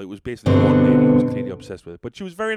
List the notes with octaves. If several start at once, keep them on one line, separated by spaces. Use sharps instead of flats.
G2 B2 D3 B3 C4